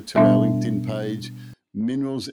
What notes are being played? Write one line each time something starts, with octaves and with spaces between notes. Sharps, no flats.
B2 G3 B3 D4 E5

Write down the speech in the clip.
to our LinkedIn page, Minerals,